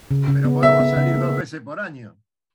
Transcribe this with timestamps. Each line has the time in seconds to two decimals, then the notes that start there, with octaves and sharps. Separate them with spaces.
0.11 C#3
0.28 C#3
0.45 B3
0.62 B3 E5
0.80 B3
0.97 C#3
1.14 A#3